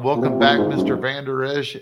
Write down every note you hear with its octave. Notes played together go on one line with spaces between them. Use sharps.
A#2
C3
A#2
G#2
F#2